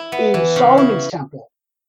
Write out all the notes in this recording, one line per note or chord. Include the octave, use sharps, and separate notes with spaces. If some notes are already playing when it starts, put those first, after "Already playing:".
Already playing: E4
B3
E3
C#3
E4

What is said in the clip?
in Solomon's temple,